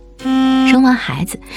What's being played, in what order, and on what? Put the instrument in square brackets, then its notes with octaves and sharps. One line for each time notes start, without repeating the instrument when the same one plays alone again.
[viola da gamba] C4